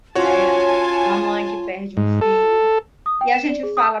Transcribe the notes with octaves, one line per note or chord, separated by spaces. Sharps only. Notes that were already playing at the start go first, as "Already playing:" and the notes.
C#4 F4 F#4 C5 C#5 G#5 A5
G#2
A4
D#6
G5
E7
D5
G#4
D#6